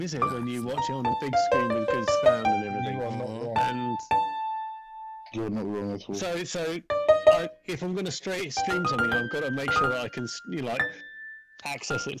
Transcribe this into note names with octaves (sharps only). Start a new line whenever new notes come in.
D6
A#5
A5
F5
C5
D5
C5
D5
D#5
G5
A5
A5
D5
D#5
D#5
G5
F6
D#6
F6
G6
F6
D#6
F6
A6
F6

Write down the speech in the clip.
is it? when you watch it on a big screen with good sound and everything. You are not wrong. And You're not wrong at all. so, so I, if I'm going to straight stream something, I've got to make sure that I can, you know, like access it